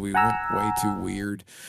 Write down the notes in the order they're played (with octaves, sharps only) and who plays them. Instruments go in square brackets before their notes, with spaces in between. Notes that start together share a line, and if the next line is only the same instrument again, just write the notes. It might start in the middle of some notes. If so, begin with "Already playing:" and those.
[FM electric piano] F#5 G#5 A#5 E6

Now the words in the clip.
We went way too weird,